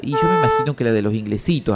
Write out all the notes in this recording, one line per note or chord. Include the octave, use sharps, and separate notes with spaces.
A4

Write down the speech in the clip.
Y yo me imagino que la de los inglesitos.